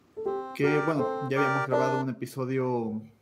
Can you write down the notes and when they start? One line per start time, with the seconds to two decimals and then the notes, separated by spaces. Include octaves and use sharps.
0.17 A4
0.26 C4 G4
0.62 F#4 G4 A4 A#4 D5
0.98 C4 A4 C5
1.35 G4 A#4 D5
1.72 D4 A#4 D5